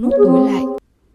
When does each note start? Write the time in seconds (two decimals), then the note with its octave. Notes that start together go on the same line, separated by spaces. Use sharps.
0.02 B3
0.10 C#5
0.18 G#4
0.26 C4